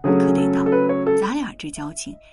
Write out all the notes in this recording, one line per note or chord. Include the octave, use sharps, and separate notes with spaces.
C#3 F#3 A3 C#4 G#4
A4
A4
B4
C#5
A4